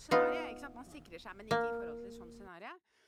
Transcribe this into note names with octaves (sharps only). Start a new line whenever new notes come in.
B3 D#4 F4
A#3